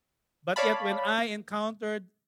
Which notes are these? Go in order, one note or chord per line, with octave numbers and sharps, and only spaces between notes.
C#5 D5 F5 A5 B5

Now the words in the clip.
But yet, when I encountered